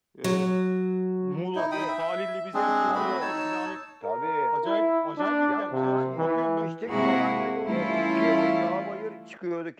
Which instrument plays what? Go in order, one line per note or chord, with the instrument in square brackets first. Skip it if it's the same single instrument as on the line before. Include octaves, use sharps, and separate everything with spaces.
[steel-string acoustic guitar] F#3
[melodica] D#4 E4
D#4 G5 B5 D#6
E5
G#3 C4 D4 G#4
A3 C4 F#4 B5
D#4 C#5 A5 E6
[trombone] A#4
E4
D4
C3
E3
[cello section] C3 G#3 A#3 E4 F#4 G#4
E3 G3 A3 C#4 E4 F4